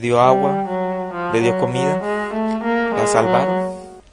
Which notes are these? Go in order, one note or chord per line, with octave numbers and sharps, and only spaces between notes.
G3
F#3
F3
F#3
F#3
G#3
A3
A#3
G#3
F#3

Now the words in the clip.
dio agua, le dio comida, la salvaron